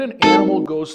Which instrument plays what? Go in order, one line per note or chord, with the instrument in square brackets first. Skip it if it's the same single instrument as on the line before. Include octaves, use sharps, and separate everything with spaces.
[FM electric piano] G#3 C4 D#4 F#4 A#4 [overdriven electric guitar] A4